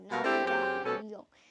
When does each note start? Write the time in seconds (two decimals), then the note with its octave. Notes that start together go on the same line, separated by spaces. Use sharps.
0.11 B2 G3 F#4 A#4 B4 F5
0.24 C4 D4 E4 G4 A4 C5
0.45 F#2 C4 C#4 G4 G#4 C5
0.85 B2 A3 B3 C#4 A4